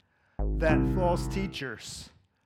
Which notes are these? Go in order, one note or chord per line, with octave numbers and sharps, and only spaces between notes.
G#1
C2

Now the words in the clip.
that false teachers